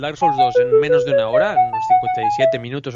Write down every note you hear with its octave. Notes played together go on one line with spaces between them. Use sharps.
G#5
F#5
B4
A4
B4
C#5
D#5
F#5
A5
F#5
F#5
G#5
E5